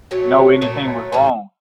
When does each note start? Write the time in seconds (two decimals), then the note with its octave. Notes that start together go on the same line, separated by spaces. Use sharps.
0.11 A#2 F#3 A3 C#5
0.62 A#2 F#3 A3
1.12 A2 E3 G3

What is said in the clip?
know anything was wrong.